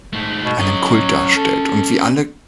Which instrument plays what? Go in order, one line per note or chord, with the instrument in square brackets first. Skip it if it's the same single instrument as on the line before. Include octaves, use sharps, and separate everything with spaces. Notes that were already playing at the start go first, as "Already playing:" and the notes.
[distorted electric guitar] G#2 A3
[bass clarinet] B2
[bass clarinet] F#3 [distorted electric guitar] C#4 D#5
[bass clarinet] A4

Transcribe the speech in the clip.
einen Kult darstellt. Und wie alle